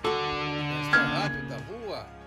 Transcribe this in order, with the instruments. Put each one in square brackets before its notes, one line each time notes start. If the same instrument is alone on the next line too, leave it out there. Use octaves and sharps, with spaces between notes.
[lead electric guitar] D3 [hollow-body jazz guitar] F#4 A4
[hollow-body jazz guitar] C#3 A#3 [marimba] F6 [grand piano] G#6